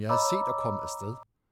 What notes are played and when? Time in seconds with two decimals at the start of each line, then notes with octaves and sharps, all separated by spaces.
0.09 C#5 D#5 A#5 B5 D6 E6